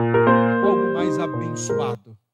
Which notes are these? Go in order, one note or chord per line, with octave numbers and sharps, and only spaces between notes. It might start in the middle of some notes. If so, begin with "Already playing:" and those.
Already playing: A#2
A#4
A#3 C5
G3
D#4
A#2
G#3 A#4